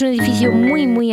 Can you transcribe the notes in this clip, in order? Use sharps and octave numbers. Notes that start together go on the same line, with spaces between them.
G#2 A#6
F#3 B6
B6
F#3 C#7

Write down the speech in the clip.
un edificio muy, muy